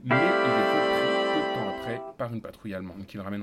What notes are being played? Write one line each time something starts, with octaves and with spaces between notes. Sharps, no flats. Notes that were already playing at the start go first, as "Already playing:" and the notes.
G3 A3 C4 E4 G4 D5 F5 B5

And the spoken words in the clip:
mais il est repris peu de temps après par une patrouille allemande qui le ramène